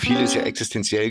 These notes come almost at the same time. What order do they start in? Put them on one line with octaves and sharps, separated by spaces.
B3 G4 C#4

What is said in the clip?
viele sehr existenziell